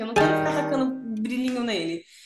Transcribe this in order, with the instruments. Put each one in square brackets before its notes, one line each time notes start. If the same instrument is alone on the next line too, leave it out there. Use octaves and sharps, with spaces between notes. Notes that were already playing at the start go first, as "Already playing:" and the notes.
[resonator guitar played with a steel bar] D#3 G3 [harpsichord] G#4 A5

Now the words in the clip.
Eu não quero ficar tacando brilhinho nele.